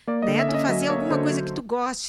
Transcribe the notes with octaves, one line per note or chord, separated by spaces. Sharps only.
A#3 D5
D#5
D3
E5
C#4
D#5
F#3 D#5
A#3 C#5
D3 C5
F#3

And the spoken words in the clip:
né, tu fazer alguma coisa que tu goste.